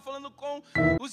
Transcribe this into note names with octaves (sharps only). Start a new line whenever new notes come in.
E2 D#3 E5 B6